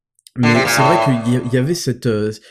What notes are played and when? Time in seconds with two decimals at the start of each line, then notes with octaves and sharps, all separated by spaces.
0.43 D3
0.55 C3
0.65 A#2
0.77 A2